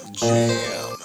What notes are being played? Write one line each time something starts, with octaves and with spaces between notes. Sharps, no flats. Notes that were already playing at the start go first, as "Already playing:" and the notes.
A#2
C5